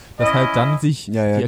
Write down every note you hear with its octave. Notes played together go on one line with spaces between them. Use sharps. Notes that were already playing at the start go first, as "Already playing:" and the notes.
C#4 E4 D#5